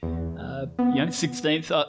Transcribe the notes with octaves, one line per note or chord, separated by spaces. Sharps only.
E2
B3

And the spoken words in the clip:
uh, you know, 16th.